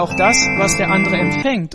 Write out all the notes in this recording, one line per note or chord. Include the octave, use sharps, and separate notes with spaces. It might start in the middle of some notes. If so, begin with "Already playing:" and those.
Already playing: G1
F2 E7
D7
F2 C7
G1
E3
E3
E3 C7
G2
D3